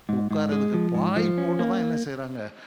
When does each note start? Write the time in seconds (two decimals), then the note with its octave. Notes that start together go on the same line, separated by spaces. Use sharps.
0.09 G#2
0.31 G#2
0.52 G#3
0.73 F3
0.94 G#2
1.16 F3
1.38 C#4
1.59 A#3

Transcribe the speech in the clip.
உட்காரதுக்கு பாய் போட்டு தான் என்ன செய்கிறாங்க